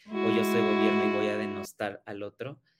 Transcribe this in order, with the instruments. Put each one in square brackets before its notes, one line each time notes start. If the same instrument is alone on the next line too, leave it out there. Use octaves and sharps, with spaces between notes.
[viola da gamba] G#3 E4 F#4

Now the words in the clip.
o yo soy gobierno y voy a denostar al otro,